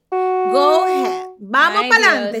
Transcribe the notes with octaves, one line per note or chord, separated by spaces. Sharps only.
F#4